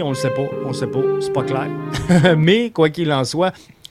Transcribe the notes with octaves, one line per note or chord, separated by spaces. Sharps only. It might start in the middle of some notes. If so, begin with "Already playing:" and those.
Already playing: D3 G#3 D4 G4
C5
D3 G3 A#3 G#4
G4
C3 D#3 G#3 D4 F4 G4
D#4
D#3 A#3 D4 F4 A#4